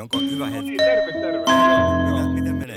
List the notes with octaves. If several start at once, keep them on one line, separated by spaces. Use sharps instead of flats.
C#4 G7
D#5
E4
C4 E5 A#5 C6 G#6
F1